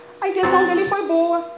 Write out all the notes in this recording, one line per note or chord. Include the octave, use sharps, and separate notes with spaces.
F#3 C4 F#4 A6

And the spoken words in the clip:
A intenção dele foi boa.